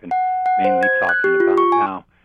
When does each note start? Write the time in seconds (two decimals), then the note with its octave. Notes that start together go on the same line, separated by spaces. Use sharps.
0.11 F#5
0.46 F#5
0.65 C5
0.83 G#6
1.09 F#6
1.24 G4
1.40 F4
1.58 C#6
1.72 G#5